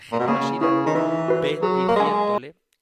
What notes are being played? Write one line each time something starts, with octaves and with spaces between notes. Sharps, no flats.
A#2
B2
C#3 A#3
C#3 E4 B4
D#3
E3 D#4
F#4 B4
F#3 G#4
A#3
G#3 D#5 G#5